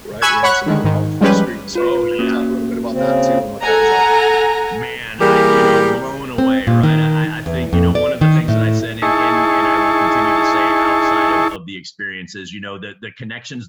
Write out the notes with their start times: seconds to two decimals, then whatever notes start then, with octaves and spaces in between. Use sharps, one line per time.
0.21 G#5 B5 C#6 E6 F#6 G#6
0.43 C#5 F#5 B5 C#6 F#6
0.66 D3 D#3 G#3
0.84 G#2 D#3
1.20 F3 G3 G#3 C#4 G4 B4
1.75 F4 B4
2.19 A#3 C#4 F#4
2.92 C#3 C4
3.62 A4 F#5 G#5 A#5
5.20 E3 G3 A#3 G4 G#4 A#4
6.38 C4
6.67 A#2
6.83 D#3
7.46 E2
7.73 F2
7.95 D5
8.21 D#3
8.48 A2
9.02 D#4 E4 G#4 A5 C#6